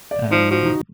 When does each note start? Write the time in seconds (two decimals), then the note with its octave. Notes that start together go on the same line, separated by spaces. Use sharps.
0.11 D5
0.31 F3 D#4
0.51 F3 F#4
0.65 D#4